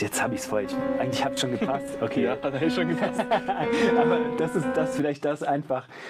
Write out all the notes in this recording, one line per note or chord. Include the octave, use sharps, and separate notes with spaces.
C4
C#4
C4
C#4
C#4
B3
A#3
A#3
B3
C4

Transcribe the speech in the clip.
Jetzt habe ich es voll. Ich, eigentlich habe es schon gepasst. Okay. ja, hat eigentlich schon gepasst. Aber das ist das vielleicht das einfach